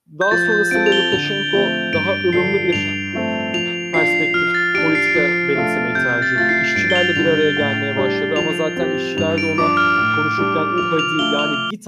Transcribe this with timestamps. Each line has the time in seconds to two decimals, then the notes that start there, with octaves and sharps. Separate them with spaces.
0.21 G6
0.31 F3 A6
0.52 G6
0.71 C4 F4 A4 D7
0.86 F7
0.92 G7
1.12 D3 F7
1.53 F3 A3 C4
1.93 G2 D7
2.33 D3 F3 D4 A4 C7
2.73 G2 F7
3.13 F3 A3 C4 A4
3.54 F3 F7
3.94 D4 F4 C7
4.34 F3 F6
4.54 A6
4.74 G4 D7
4.78 D4
4.95 C7
5.07 D7
5.14 F3 C7
5.55 A3 D4 F4 A4
5.95 C3 G6
6.22 A6
6.35 A3 F4 A6
6.49 C7
6.75 G2 D7
6.90 G7
6.95 F7
7.16 D3 G3 F7
7.57 A2
7.96 G3 D4 G4
8.36 F3 F7
8.77 C4 G4
9.17 G2 F7
9.38 D7
9.58 F3 D4 D6
9.77 F6
9.98 A2
10.38 G3 D4 G4
10.78 F3 F7
10.99 F7
11.19 A3 F4 G7
11.39 F7
11.54 F7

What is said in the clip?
Daha sonrasında Lukashenko daha ılımlı bir perspektif politika benimsemeyi tercih etti. İşçilerle bir araya gelmeye başladı ama zaten işçiler de ona konuşurken uh hadi yani git